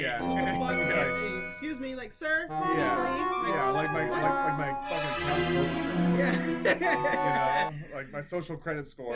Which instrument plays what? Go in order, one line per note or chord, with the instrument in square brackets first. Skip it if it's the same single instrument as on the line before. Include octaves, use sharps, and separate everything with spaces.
[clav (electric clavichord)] F2 [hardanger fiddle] G5
[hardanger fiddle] B4 [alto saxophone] D#5 [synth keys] F#6 C#7
[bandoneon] D#3
F#4
G2
F4
F#4
D6
G3
G4
G#5
B2
F4
C#4
[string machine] D5 G#5 B5 D#6 E6
E2 F4 F5 G6 B6
C#4 E4
F3 B3
E4
[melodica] B3 F#4 A5
C#5 F#5 A5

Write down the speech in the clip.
yeah, What the fuck? You're Eh, like, eh, excuse me, like, sir, yeah, leave. Like, yeah, like my what? like like my fucking account is overdrawn. yeah. you know, like my social credit score.